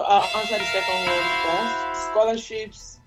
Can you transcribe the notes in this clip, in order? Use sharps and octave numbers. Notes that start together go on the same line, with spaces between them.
E5 F5
A#4
E4 F#4 C5